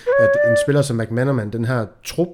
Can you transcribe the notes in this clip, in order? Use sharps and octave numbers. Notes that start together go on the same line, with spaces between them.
B4
C#5
D5